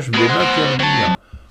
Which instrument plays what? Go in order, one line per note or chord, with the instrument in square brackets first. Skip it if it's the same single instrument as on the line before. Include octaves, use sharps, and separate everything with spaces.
[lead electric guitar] B2 B4 [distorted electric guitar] G#3
[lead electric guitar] C5 F#5
[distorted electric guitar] B2
[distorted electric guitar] F#3 [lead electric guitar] C4 A5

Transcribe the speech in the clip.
je vais m'interdire